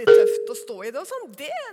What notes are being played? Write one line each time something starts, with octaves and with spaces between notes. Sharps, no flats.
G#4 A#4